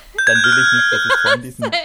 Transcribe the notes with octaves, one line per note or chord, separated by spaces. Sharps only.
G6
G#6
F#6
F6
F#6